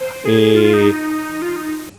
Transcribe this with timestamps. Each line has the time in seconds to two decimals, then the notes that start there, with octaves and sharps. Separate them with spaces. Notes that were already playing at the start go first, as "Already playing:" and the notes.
Already playing: C5
0.25 G#4
0.55 F4
0.65 F4
0.74 D#4
1.42 F4
1.56 D#4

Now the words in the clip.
eh,